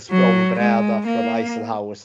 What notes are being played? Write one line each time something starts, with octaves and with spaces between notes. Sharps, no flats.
F#3
G#3
A#3